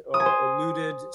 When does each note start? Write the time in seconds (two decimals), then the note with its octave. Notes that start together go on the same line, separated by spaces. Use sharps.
0.14 D#6
0.20 G#5
0.26 C5